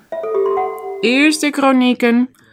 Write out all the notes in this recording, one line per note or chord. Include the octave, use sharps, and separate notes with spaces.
E5
A4
G4
C6
F#5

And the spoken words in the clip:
Eerste Kronieken,